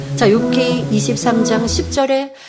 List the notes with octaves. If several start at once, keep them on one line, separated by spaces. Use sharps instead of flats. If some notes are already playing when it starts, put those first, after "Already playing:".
Already playing: C#3
E3 B3
C#3
E3 B3
E2